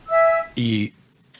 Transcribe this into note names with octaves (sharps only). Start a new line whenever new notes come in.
E5 G#5 E6